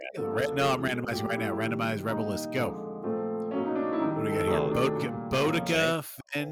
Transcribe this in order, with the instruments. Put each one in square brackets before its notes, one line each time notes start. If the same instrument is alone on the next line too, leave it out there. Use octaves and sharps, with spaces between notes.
[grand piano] F2 D3 F3 A#3 A4
A4
B2 G#3 G#4
A#2 F3 A3 G4
E4
C3 D#3 G3
A#2 G3 A#3 D#4
F2 D3 F3 G#3
A#2 F3 A3 C4
B2 F#3 A#3 C#4
D#4
D4
E4
F#2 D#3 G3 D#4
A4
A4
C3 D#3 F#3 A3 G#4
D4
A#2 G3 A#3
F2 C#3 F3 A#3 C#4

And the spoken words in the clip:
no Ra- no, I'm randomizing right now. Randomize rebel list. Go. What do we got here? No, Bodica, Bodica